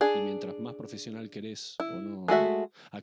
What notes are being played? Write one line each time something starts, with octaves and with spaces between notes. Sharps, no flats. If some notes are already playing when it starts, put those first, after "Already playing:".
D4 G#4
E4
G#3 A3 F#4 E5